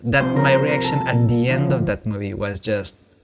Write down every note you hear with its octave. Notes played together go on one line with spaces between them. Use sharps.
C2 C3 F3 C5
A#4
C5
A#4
A4
D2 D3 F3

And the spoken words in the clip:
That my reaction at the end of that movie was just